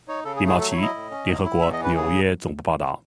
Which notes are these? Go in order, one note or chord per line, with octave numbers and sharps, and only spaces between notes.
D#4 C#5
C#3 A4
G#4
A3
G#4
F#3 A4
C#5
E4
D#5
A2
C#4
F#3
E4
E2 E5
D#5
E3
B4
C#3 G#4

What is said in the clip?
李茂奇，联合国纽约总部报道。